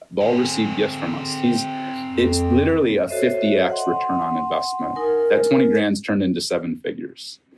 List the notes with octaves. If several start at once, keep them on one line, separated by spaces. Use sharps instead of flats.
D3 C4 G#4
F2
F#4 A4 C5 C#5 D#5 E5
F#5 C6
D#4 A#4 G#5